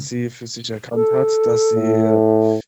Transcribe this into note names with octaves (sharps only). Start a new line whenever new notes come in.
A4
A2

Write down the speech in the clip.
sie für sich erkannt hat, dass sie äh,